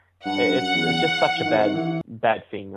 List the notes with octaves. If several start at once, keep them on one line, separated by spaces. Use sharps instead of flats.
G2 F#5
F#2
E2
E3
D#3
C3
D#3
E3